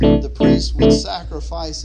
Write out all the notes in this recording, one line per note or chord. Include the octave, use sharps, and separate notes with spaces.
C3 E3 A3 D4
C3 E3 A3 D4
C3 E3 A3 D4